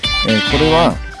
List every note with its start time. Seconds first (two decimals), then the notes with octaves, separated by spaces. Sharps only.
0.05 D5
0.30 D4
0.50 B2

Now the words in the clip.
えーこれは